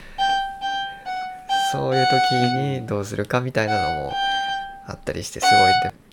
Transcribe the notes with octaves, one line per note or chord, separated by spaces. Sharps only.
G5
G5
F#5
G5
F#5
F#5
G5
F#5